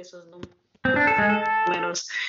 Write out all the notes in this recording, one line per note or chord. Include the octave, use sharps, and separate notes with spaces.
C4
D4
A4
G#3
A4